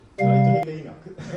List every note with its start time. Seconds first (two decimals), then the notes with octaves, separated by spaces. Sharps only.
0.20 C3 G3 F5